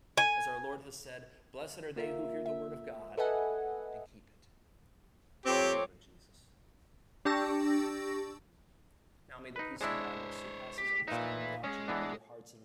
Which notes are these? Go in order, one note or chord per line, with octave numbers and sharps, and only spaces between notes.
G#5
A#3 F4 A#4 E5
E5
A4 B4 D#5 E5 F#5 G#5
F2 C4 G4 C#5 D6
D4 G4 A5 C#6 E6 A#6
D#4 B4
G#3 D4 E4 C5 C#5
G4
A#2 D#4 B4 E5
G#3 C#4 G#4
E3 B3 D4